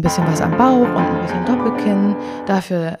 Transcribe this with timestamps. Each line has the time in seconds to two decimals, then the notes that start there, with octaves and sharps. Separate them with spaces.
0.05 F2 G5 B5
0.22 D3 F3
0.36 F2
0.52 D3 F3
0.68 F2
0.83 D3 F3
0.97 F2 G5 B5
1.14 D3 F3
1.29 E2
1.45 B2 B3 D4
1.59 E2 B5 D6
1.75 B3 D4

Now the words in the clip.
bisschen was am Bauch und ein bisschen Doppelkinn. Dafür